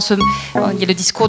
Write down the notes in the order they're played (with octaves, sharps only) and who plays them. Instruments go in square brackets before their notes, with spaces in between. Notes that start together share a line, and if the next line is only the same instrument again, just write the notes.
[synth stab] C#2 C#6
B2 G#3